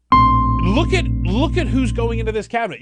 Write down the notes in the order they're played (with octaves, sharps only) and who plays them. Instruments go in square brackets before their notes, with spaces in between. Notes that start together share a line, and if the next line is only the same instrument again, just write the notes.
[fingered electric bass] A#1 A2 C4 [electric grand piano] C6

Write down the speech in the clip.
look at look at who's going into this cabinet.